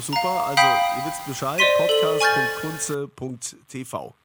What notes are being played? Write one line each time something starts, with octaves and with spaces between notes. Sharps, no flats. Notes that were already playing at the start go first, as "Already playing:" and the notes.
F5 A#5
F5 G5 B5 D#6 G6 B6
C5 D5 D#5 C6 B6 D#7
A4 F#7
G#5 C#6 F6 G6 A6